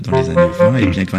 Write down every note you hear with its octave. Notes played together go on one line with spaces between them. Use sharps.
C3
F3
F3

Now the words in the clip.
dans les années 20 Et eh bien qu'il va